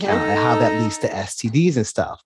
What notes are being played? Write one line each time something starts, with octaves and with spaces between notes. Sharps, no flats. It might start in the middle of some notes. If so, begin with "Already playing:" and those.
D#4 A4 D#5